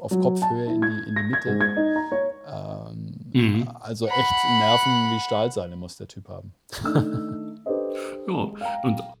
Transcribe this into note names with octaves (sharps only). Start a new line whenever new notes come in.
F#3
A5
E4
G#6
A#6
G#6
G#2
G#6
D#4
A#5
C#5
F#5 B5
D#3 A3 D4 D#4 E6
D4 G4 A4 B4 C5 D#5
G#3
F5 G5 A#5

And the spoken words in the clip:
auf Kopfhöhe in die, in die Mitte. Ähm, mhm. Also echt Nerven wie Stahlseile muss der Typ haben. ja, und